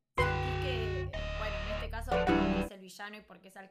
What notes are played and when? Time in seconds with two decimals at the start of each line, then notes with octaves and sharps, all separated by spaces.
0.18 B1 F#2 D3 F#4 B4 G5 C6
1.14 D1 D2 D#5
2.12 F3 B4 D5 F#5
2.27 E3 F#3 G3 D4 E4 B4 D5 F#5